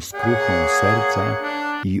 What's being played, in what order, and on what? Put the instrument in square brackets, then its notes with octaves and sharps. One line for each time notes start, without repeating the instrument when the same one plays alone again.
[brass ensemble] A#3 C#5 F#5 [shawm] G#4
[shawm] D4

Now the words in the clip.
skruchą serca i